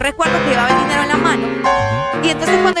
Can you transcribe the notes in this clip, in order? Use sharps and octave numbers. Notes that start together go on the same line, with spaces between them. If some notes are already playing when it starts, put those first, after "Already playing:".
G#1 C#2 B4 C5
D2 G2 A#2 F3 G5 C6
C#3 A#3 C4 G4
C#5 F#5 G5 A5 C6
A#2 D#3
G#3 F#4 G#4 F5 B6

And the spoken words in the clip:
recuerdo que llevaba el dinero en la mano y entonces cuando